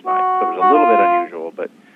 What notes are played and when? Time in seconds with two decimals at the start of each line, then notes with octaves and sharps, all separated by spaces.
0.07 F#4
0.60 F#4
0.74 F4